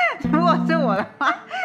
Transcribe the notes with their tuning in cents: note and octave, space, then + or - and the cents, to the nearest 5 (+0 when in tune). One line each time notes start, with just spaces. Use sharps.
F3 +0 A#3 +35